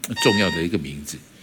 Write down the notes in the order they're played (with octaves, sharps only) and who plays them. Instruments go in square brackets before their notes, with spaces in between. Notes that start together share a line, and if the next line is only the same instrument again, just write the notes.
[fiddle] A#5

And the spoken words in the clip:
重要的一个名字。